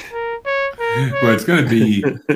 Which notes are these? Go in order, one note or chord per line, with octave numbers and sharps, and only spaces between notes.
A#4
C#5
A#4
C#5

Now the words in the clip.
but it's going to be